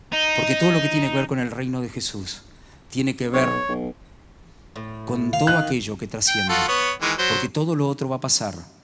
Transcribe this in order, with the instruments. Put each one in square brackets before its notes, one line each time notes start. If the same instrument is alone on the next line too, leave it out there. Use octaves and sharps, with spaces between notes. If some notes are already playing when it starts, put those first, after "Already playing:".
[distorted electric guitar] D#4
[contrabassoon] B1 [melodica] C#5
[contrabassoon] B1
[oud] A2
[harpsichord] F5
[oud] D#3 D#4 [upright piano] F#6
[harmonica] G5
F4 F#4 A4
B3 C#5
D#3 E3 G#3
F#3 C5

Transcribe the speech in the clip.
Porque todo lo que tiene que ver con el reino de Jesús tiene que ver con todo aquello que trasciende. Porque todo lo otro va a pasar.